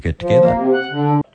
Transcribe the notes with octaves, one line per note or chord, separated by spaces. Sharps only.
F3
A#3
C3
F#5
D3